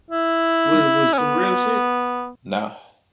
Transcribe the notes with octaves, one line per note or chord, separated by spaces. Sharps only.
E4
C#4
B3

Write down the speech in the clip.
Was was some real shit? Nah.